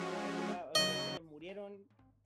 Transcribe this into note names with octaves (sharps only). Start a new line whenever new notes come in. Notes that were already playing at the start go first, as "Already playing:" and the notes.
Already playing: F3 G#3 C#4 F#4
D#2 C#3 F#3 D#5